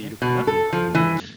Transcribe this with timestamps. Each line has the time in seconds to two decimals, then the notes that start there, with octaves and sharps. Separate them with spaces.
0.22 B2
0.47 A4
0.73 F3
0.95 E3